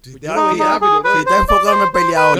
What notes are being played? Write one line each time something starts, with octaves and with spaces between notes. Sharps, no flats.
D#4
D#4
G#4
B4
C5
D5
D5
C5
C5
B4